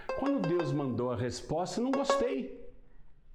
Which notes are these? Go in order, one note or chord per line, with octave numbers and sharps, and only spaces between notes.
C5
C#5
C5
C5
C#5
C#5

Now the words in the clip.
Quando Deus mandou a resposta, não gostei.